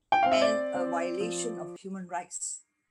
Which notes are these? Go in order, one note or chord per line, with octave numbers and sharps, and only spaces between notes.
G5
C4 F5
E5
D5
C4
F3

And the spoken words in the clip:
and a violation of human rights,